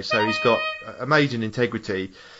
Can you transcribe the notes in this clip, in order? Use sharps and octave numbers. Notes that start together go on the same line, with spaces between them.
D#5
A#5
D#5